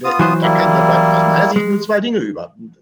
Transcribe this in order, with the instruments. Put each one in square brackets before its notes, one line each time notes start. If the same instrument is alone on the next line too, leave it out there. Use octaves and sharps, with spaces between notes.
[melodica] B3 F4 D#6
[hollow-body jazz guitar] E3 F#3 C5
[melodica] G3 A#3 E4
[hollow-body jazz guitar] G#3